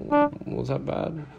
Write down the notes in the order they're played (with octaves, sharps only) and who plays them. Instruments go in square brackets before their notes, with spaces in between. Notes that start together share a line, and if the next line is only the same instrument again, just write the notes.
[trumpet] D4